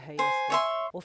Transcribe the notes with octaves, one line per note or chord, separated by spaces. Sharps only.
C5 G#5
C#5 E5 C6